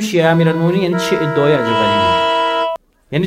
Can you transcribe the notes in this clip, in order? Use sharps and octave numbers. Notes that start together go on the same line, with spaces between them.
B4
E4 A#4
E5 B5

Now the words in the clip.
شیعه امیرالمومنین یعنی چه ادعای عجب غریبیه. یعنی